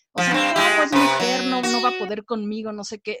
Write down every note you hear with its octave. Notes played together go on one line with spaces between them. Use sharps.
F3
G2 C4
G#3 G4
C3 B4
F#3
F#4